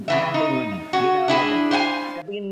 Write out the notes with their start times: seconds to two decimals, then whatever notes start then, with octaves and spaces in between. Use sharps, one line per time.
0.08 C#3 E3 E5
0.34 D#4
0.93 C#4 F#4
1.28 D4 E4 G4 G#4
1.71 C5 F5 F#5 G#5